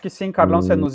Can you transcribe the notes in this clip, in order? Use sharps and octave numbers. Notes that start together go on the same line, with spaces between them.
F#2